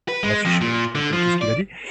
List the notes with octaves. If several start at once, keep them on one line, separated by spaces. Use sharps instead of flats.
B4
G#3
F2
A#2
D3
F3
D5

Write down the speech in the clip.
m'en fiche, je pompe tout ce qu'il a dit,